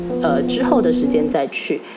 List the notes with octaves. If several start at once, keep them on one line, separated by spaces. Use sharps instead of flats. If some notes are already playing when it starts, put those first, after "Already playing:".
Already playing: F3
B3
F3
B3
B3
B3
C#4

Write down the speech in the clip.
呃之后的时间再去。